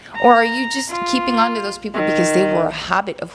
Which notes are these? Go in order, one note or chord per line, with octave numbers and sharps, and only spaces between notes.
A#5
F4
D#3